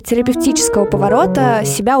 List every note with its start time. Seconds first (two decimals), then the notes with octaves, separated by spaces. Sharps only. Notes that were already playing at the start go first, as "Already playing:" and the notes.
0.19 B3
0.35 E4
0.47 D#4
0.60 A#4
0.77 A4
0.90 C#3
1.08 B4
1.22 F#3
1.37 C#3
1.59 C#3